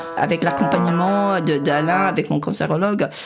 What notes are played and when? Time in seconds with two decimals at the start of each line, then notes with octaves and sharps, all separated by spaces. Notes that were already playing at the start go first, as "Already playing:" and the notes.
Already playing: E3
0.46 C#3
0.60 C#3
0.73 A#2
0.88 E3
1.07 E3
1.70 E3
1.90 D3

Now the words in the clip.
avec l'accompagnement de d'Alain, avec mon cancérologue,